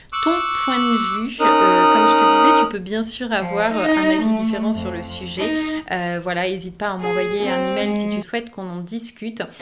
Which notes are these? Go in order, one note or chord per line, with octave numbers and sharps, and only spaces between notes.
C#6 D6 E6 F#6
C#4 D#4 A#4 D#6 F6 F#6
F3
D#4
A3
F2
D#4
G#4
C4
G#3